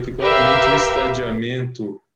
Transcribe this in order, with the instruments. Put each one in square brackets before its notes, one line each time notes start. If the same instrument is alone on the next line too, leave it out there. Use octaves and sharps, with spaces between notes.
[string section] G4 A#4 B4 E5 F5